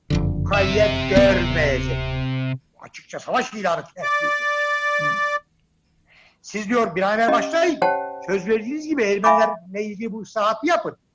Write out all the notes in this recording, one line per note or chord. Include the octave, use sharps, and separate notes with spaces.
F#1 F2 D3
C3 E5
D1 B3
D5 D6
C#4 G4 D#5
G4 C5 C#5 F#5 G5 A5
E5 F5 G#5 B5 C#6 D6